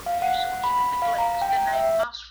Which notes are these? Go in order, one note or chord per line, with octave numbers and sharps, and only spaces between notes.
F5
F#5
B5
F5
A#5
G5
E5